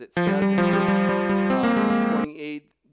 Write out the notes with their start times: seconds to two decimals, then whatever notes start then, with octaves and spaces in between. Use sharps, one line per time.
0.17 F3
0.27 G3
0.42 G3
0.58 F3
0.73 G3
0.88 G3
1.09 G3
1.29 G3
1.50 C4
1.63 A#3
1.76 G#3
1.90 A#3